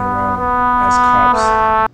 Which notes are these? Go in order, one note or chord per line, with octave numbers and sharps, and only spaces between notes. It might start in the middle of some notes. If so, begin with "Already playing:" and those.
Already playing: B3
B3
A3